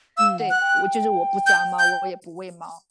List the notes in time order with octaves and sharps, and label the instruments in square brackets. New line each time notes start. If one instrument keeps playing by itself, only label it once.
[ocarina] F5 [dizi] E6
[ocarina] F#5
[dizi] F#6
[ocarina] G5
[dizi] G6
G6